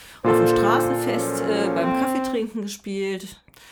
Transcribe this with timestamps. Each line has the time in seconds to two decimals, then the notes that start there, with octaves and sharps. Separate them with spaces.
0.24 A#2 D3 F4 A4 C5
1.15 F3 F#3 C#4
1.82 C4